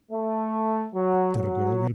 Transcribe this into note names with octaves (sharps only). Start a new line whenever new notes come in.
A3
F#3
F#3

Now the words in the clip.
Te recuerdo que el